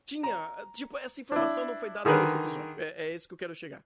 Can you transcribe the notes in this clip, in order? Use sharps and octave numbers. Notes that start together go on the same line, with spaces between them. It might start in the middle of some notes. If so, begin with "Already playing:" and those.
A#5
D4 E4
D3 D#3 G#4 A#4 B4